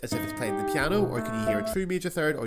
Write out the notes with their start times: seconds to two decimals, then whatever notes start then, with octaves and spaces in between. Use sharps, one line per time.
0.12 D#4
0.43 G4
0.88 B2
1.15 A3
1.47 E5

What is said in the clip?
as if it's playing the piano, or can you hear a true major third, or